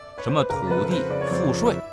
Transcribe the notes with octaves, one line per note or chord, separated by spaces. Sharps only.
C#5
C5
B4
C#3 A#4
F2 B4
B4
F2 C5
C#3 D5
C#5
F2 C5
C#5
F3